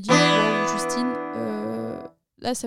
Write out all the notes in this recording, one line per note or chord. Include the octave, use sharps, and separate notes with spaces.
E3 B3 D4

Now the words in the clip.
dis, waouh, Justine, euh, là, ça